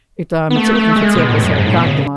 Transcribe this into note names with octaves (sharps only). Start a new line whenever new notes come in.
B3
A3
A3
G#3
B2
A2
F#2
G#2
A2
B2
C#3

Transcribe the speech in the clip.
את המציאות מחצי הכוס הריקה, כלומר...